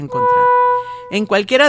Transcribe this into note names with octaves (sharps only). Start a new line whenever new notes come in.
B4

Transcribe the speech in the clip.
encontrar. En cualquiera